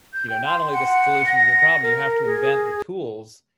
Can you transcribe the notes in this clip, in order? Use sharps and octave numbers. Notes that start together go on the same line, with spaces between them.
G6
G5
C6
F#5
A#6
A#4
G#4